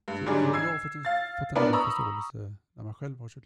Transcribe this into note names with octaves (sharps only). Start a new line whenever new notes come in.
G2
G#2 D3 F#3 G3 D4 G#4
E6 G#6 C7
F5 A6
B3 D4 E4 A#4 B4 D5
A#5 B5 C#6 D#6 E6